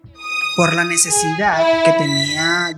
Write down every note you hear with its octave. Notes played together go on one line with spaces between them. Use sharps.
D#6
G#4
E4
B6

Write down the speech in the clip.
por la necesidad que tenía